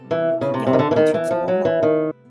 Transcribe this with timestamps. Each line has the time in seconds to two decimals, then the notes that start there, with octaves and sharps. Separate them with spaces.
0.11 E3
0.41 C#3
0.54 C3
0.67 C3
0.73 D#3
0.79 D3
0.91 E3
0.96 D#3
1.14 E3
1.31 F3
1.48 F#3
1.65 E3
1.83 D#3